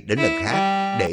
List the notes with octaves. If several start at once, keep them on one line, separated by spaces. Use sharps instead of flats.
E4
G3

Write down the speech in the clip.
đến lần khác để